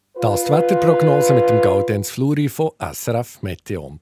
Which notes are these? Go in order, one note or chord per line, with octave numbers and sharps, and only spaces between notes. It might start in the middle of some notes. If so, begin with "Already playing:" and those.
F4 B4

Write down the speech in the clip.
Das ist die Wetterprognose mit dem Gaudenz Fluri von SRF Meteon.